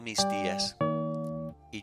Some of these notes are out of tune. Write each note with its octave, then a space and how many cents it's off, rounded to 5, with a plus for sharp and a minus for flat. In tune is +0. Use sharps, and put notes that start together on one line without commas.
G3 +0 D5 +0 G5 +25
D#3 +25 A#3 +0 C#5 +45